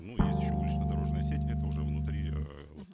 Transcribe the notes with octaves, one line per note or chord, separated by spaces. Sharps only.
D2 F3 G3